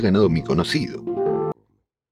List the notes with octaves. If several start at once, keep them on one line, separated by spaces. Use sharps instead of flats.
A#2 F3 A3 F4
F4
G4
D#3 A3 A4